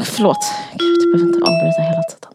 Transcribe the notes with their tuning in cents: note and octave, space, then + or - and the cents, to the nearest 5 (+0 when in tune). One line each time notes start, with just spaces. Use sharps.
G#5 +0
F4 -30
E5 +0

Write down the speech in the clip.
Förlåt, Gud, jag behöver inte avbryta hela tiden.